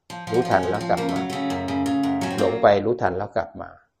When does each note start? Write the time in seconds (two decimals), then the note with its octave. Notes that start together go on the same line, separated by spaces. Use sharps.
0.10 F3
0.27 F3 F4
0.34 F#4
0.42 F3 F4
0.51 C#4
0.63 F3
0.74 C4
0.81 F3
0.97 C#3 A#3
1.09 A3
1.16 F#3
1.30 C#3 A3
1.50 F#2
1.68 C#3
1.86 C#3
2.03 F#2
2.21 F#3 C#4
2.30 C4
2.38 A#2 A#3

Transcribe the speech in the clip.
รู้ทันแล้วกลับมาหลงไปรู้ทันแล้วกลับมา